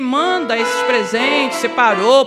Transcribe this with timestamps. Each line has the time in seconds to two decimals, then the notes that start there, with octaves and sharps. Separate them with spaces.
0.16 B2 E4 A#4
0.58 C#3 G#4 A4 B4
1.19 F#3 A#3 D4 F#4 A4 C5
1.52 E4
1.89 F4 G4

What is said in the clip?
manda esses presentes, separou